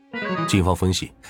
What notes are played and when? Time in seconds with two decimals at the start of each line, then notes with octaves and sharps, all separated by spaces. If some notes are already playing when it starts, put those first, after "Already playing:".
0.14 A#3 B4
0.22 G#3
0.25 F#3 C#5
0.35 E3 D#5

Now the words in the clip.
警方分析，